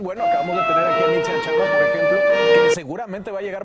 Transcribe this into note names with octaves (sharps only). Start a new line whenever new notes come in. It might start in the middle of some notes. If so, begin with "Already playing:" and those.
F5
E5
A#4
A#4
D5
A#4